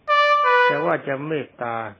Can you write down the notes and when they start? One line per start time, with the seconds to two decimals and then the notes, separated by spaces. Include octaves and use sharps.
0.09 D5
0.45 B4